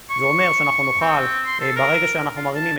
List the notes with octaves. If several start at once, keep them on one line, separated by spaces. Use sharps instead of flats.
C#6
C4
C6
A4
A#4
F4
A5